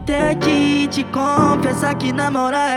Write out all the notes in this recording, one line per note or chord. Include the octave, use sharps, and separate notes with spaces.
D2 D3 F3
E1 E2 E3 G3 D4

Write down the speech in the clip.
ter que te confessar que namorar